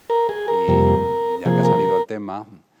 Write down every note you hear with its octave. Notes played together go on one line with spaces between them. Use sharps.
A#4
G#4
A#4
F2 C3 G3 A#3
C3 F3 A#3 G#4
A#4